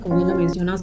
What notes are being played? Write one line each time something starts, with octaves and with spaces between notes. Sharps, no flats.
C#4 F4
F4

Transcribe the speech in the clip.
como bien lo mencionas,